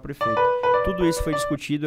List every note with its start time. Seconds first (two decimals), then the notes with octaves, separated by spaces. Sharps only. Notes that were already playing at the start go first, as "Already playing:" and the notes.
0.21 D5
0.37 B4
0.63 B4
0.74 D5
0.85 D5
1.01 B4
1.17 D5
1.33 D5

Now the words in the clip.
prefeito. Tudo isso foi discutido,